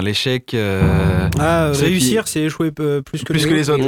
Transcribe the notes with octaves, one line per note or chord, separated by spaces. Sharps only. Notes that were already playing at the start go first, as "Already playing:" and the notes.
D#2 G#2 E3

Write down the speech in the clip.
L'échec. euh, Ah, C'est réussir, c'est échouer euh, plus que Plus que les autres.